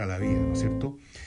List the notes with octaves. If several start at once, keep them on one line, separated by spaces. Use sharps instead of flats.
A1 C4